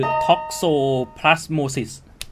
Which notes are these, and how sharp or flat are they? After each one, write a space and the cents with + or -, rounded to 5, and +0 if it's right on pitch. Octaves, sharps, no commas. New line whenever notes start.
D#5 +0 A#5 -35